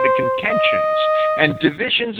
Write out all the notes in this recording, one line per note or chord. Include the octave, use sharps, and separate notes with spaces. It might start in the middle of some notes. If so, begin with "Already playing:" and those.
Already playing: C5
D#5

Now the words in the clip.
the contentions and divisions